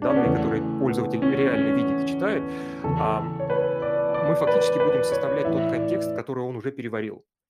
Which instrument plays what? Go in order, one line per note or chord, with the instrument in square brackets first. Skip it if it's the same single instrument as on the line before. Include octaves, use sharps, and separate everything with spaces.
[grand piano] D4
C#4
B3
E2 C#3 E3 A3
B3
C#4
C#4
E2 C#3 E3 A4
C#5
B4
D5
D5
B4
B4
C#5
A2 E3 E5
D5